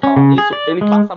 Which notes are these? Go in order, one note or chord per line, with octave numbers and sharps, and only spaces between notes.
C#4
C#3
G#4
D5
G#3